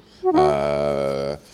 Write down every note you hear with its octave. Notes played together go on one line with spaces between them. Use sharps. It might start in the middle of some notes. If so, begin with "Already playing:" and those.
F#4
D#4
F#4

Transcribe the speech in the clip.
Euh,